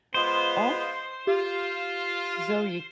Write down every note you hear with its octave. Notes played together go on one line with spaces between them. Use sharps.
G#3 B3 F4 C5
F4 G4